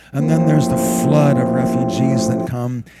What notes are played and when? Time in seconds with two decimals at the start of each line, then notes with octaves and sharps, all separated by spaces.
0.18 A1 A2 F3 A#3 C4
1.95 A3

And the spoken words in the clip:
And then there's the flood of refugees that come.